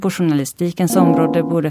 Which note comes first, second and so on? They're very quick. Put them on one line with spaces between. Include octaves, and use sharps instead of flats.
A#3 F4 C#4 B3 E4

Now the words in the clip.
på journalistikens område borde